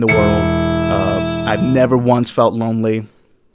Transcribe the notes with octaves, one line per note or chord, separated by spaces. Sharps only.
E1 E4 C#7